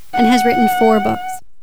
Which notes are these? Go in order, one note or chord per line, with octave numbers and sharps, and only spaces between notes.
F#5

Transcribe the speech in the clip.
and has written four books.